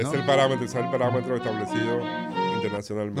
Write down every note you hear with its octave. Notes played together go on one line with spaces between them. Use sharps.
A#2 F3 F#4
B2 F#3 D#4
C#3 F3 F4
B2 F#3 F4
B2 F#3 F#4
A#2 F#3 D#4
A#2 F3 D#4
C#3 F#3 A#4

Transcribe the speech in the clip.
Es el parámetro, es el parámetro establecido internacionalmente.